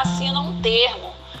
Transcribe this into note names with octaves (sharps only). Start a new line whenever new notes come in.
F3